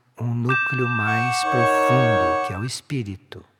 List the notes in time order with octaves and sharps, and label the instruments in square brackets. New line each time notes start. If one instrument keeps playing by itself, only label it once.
[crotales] D6 G6 E7
[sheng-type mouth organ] F#5 C#6
[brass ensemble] D#4 A#4 C#5